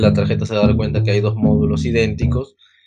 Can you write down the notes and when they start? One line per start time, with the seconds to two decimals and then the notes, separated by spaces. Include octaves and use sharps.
0.02 F#2 A2 D#3 G#3
0.63 E2 A#2 D3 A3
0.79 D2
0.96 A2
1.42 E2 D#3 A3 C4
2.21 D#2 C3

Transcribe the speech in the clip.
la tarjeta se va a dar cuenta que hay dos módulos idénticos